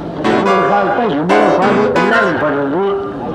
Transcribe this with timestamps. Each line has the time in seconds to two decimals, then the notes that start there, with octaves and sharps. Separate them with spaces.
0.24 A2 A3 D4 E4 F#4
0.46 B4 C#5 F5 D6
1.29 D4 E4 C5 F5 F#5
1.62 A2 C#3 A3 B3
1.96 B3 F4 G#4 B4
2.12 C5 E5 F6 F#6